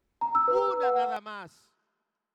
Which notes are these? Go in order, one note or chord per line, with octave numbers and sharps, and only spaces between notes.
A#5
E6
B4
F#5